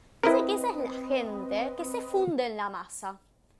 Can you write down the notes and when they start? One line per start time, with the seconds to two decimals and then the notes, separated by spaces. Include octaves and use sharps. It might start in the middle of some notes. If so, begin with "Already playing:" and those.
0.23 C4 E4 A#4 B4 D#5